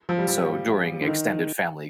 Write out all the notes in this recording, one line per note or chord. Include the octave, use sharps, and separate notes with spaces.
F3
G3
F3
D3
D#3